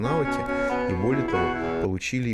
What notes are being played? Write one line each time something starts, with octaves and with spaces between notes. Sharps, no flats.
B2 C#4
B2 C#4
B2 C#4
B2 B3
B2
E2 E4
E4
B2 F#4
E2 E4